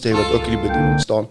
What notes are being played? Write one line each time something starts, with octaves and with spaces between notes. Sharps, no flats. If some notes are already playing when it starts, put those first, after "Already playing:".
C#2 F#2 F4 A4
C2 D3 A#3 G5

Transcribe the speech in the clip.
te hê wat ook in die bediening staan.